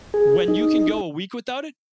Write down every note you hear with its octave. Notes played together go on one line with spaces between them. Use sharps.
G#4
D#4